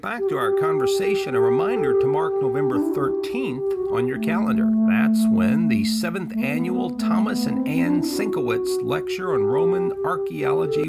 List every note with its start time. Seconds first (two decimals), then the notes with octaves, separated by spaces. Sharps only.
0.18 G4
0.27 F#4
0.36 G4
1.31 G4
1.76 A4
1.88 G4
2.72 D4
2.82 E4
2.91 F#4
3.01 G4
3.58 G4
3.74 F#4
3.86 G4
4.15 A3
6.33 A3
6.41 B3
6.98 A3
7.26 B3
7.54 C4
7.73 C4
7.85 D4
7.98 E4
8.11 F#4
9.24 G4
10.37 G4
10.65 A4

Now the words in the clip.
back to our conversation, a reminder to mark November 13th on your calendar. That's when the seventh annual Thomas and Ann Sienkiewicz Lecture on Roman Archaeology